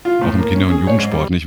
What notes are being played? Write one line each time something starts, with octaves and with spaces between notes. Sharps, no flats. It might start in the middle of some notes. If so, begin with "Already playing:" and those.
F4
A2
A#3
C#4
G#4
C#5
G#2
G3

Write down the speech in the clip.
auch im Kinder- und Jugendsport nicht.